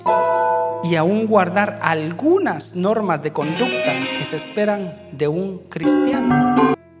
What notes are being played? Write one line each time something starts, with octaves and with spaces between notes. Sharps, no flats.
B4 E5 A5 B5
F3
F#4
D#5
C4
D#4
D4 F#4 C5
B3
D3 F#5 D6 G6
C4 C#4 G4 A4 A5 C6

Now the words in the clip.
y aún guardar algunas normas de conducta que se esperan de un cristiano.